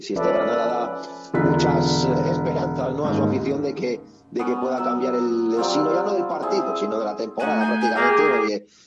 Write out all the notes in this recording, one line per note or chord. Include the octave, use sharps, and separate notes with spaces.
F3 C#4 A4 B4 D5 E5
E1 D3 F4 F#6 B6
D#2 G#2 C#3
B3 C#4
F#3 E6
F#3 G3 C4 F4
C4 E4 G#4 A5
A3 F#4 G#5
G#5 G6
G#5
A#3 G#4
G4